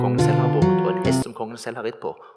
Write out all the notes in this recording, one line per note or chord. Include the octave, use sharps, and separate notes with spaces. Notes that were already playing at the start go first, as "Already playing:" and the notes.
Already playing: B2
D3 F4
F#3
C3